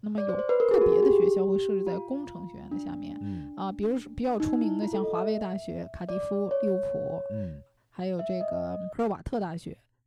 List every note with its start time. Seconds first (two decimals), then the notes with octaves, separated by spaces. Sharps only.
0.18 D5
0.29 C5
0.39 C5
0.49 B4
0.60 A#4
0.71 G#4
0.81 F#4
0.92 G#4
1.03 G4
1.87 F4
2.71 D4
4.40 D#4
4.61 E4
4.82 F4
4.93 A4
5.04 D#5
5.14 E5
6.09 D5
6.51 C#5
8.19 E5
8.41 D#5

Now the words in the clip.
那么有个别的学校会设置在工程学院的下面。嗯啊，比如说比较出名的，像华威大学、卡迪夫、利物浦，嗯，还有这个赫尔瓦特大学、